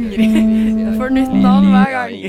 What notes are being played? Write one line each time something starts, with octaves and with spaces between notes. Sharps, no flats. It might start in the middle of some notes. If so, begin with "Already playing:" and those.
A3
C4
G3